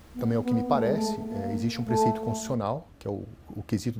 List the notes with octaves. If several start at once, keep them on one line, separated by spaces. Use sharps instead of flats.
B3
B3
A3
G#3
A3
A#3
A3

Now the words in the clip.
também, ao que me parece, é, existe um preceito constitucional, que é o, o quesito